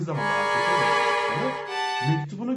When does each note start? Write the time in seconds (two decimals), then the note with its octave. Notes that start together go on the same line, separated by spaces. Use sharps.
0.15 G#4 A#4 D5 G#5 B5 C#6
1.65 G4 F#5 A5